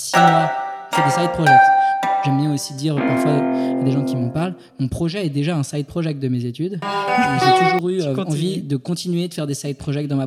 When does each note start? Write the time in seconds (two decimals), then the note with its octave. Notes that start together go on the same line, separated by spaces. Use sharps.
0.14 F#3 G4 E5 F#5
0.27 G4
0.93 F3 G3 A#3
1.46 G5
2.03 G3
2.98 C3 F4
6.82 G3
7.08 B3
7.41 F#4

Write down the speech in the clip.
six mois on fait des side projects. J'aime bien aussi dire parfois à des gens qui m'en parlent, mon projet est déjà un side project de mes études et j'ai toujours eu euh, envie de continuer de faire des side projects dans ma